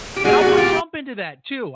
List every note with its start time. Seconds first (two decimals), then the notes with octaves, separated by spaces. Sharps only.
0.16 G4
0.24 A#2 G3 F#4 G#4
0.41 F#4 G#4
0.57 F4 G4